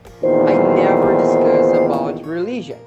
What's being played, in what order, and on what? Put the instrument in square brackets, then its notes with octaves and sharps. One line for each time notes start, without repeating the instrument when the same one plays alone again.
[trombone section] E2 A#2 D#3 [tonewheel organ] C5